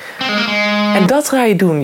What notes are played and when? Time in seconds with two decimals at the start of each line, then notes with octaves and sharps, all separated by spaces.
0.21 C4
0.29 G#3
0.38 A#3
0.48 G#3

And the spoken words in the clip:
En dat ga je doen.